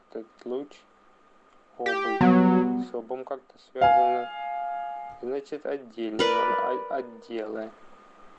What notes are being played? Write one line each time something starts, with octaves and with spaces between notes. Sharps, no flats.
G4
F#3 G3 B3
F5 G#5
A#4 B4 D5